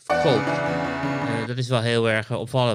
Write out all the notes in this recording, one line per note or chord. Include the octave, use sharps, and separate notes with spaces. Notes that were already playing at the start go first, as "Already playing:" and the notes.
E2 D5 F#5
C#3
E3
E2
E2
C#3
C#3